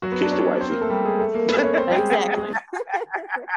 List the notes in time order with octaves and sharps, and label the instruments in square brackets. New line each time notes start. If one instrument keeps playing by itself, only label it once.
[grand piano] F#3 F#4
B3 B4
D4 D5
C#4 C#5
C4 C5
A#3 A#4
A3 A4
G3 G4
G#3 G#4
A3 A4
A#3 A#4
B3 B4
C#4 C#5
C4 C5
G3 G4
G#3 G#4
G#3 G#4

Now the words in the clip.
kissed the wifey exactly.